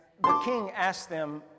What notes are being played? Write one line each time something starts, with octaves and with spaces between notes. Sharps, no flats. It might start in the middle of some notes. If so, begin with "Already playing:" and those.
A5 C6 D6